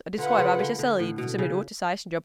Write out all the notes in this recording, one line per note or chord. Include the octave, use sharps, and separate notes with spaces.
D3 F4 B4 F#5
C#3
D3
D3
A2
B2
C#3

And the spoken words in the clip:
Og det tror jeg bare, hvis jeg sad i et, for eksempel et 8-16 job,